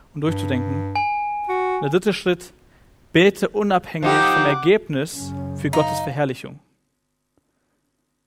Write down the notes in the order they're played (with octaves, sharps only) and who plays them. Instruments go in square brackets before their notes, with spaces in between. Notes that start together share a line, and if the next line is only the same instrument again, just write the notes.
[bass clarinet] G2
[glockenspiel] G#5
[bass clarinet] F#4
[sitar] F3 D#4 G4 [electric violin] F#5 D6
[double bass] F#2 C#3 [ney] C#4
[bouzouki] D#4 [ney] F5